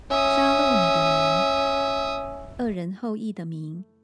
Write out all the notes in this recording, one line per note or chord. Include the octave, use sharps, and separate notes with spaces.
C#4 E5 D#6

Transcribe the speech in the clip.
杀戮你的民，恶人后裔的名。